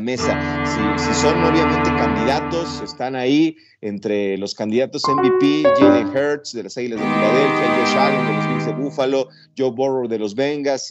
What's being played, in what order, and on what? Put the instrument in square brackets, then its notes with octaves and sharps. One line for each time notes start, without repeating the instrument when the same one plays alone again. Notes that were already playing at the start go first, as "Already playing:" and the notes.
[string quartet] E2 D3
[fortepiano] C6
F#4
C#5
G2
[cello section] D#3 G#3 B3 G4